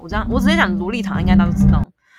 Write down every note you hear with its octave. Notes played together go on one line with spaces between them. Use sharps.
A#3
G3
E3
G3
E3
G3
D#3
E3